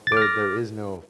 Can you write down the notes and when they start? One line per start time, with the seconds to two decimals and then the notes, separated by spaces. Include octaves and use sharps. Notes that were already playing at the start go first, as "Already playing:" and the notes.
0.07 A6
0.12 D6
0.17 F6
0.22 A#6